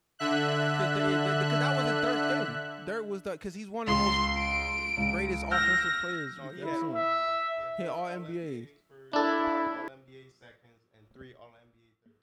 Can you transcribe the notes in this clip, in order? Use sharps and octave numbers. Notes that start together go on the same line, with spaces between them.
D3 E5 F#6
C#2 C6
D7
C#2
E6 F6 G6 A#6
E4
E5
D4 E4 A4